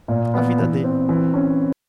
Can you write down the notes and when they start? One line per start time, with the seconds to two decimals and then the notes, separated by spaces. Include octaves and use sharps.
0.08 A#2
0.34 B3
0.58 E3
0.84 C4
1.09 E3
1.34 C#4